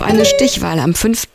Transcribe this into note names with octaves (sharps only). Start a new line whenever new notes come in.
G4
G#4
D5
C#5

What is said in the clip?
eine Stichwahl am 5.